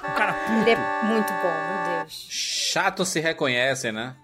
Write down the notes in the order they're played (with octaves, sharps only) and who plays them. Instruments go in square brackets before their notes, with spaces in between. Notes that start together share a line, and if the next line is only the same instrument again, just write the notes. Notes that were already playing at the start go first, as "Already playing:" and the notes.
[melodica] D4 G4 C#5 A5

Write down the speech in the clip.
Um cara puto. Ele é muito bom, meu Deus. Chato se reconhece, né?